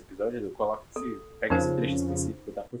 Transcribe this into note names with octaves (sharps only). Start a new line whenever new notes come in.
A4
F2 C#3 F3 D#4 A#4 C5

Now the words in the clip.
episódio, Edu, coloca esse, pega esse trecho específico, tá? Por